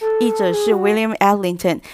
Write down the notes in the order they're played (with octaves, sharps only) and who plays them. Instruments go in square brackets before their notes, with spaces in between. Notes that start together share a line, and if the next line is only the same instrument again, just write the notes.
[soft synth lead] A4
A4
G#4
F#4